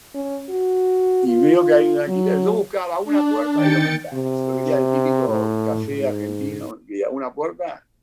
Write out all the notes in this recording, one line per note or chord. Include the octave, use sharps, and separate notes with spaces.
C#4
F#4
F4
F#3
D4
D#3 G5 A6 C#7
C3
A2
G#2